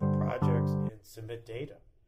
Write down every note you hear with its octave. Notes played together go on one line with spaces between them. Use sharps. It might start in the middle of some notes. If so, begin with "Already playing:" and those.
Already playing: G2 D3 G3 C5
G2 D3 G3